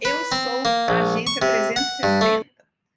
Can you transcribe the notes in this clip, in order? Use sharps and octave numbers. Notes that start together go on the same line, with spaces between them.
B4
C4
A#3
A#1
C#6
C3
F#5
G2
A3